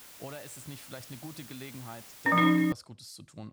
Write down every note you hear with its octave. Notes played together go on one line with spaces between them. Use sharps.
C#4
F3
D#4